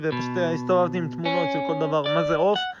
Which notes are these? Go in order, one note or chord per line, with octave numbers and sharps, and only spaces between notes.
B2
C#4
D5
F#5